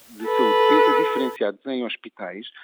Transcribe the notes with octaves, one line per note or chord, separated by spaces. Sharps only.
A4 B4